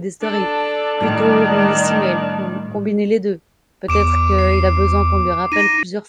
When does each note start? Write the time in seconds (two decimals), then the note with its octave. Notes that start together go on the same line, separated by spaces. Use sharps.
0.22 D4 A4
1.01 A2 D#3 G3
3.88 E2 D6 D7 E7
4.39 C7
5.52 D#4 A#6 D#7